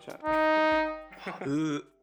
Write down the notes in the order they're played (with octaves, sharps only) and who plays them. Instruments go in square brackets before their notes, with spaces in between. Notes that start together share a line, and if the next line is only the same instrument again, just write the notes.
[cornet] D#4